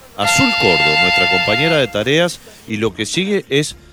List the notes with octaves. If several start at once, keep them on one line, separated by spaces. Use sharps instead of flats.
F5 A5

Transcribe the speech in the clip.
Azul Cordo, nuestra compañera de tareas, y lo que sigue es